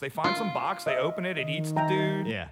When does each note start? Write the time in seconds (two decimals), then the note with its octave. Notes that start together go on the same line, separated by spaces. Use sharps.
0.24 F4
0.86 D#5 E5
1.39 D#3 D#5
1.76 E5 G5 A#5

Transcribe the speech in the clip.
They find some box. They open it. It eats the dude. Yeah.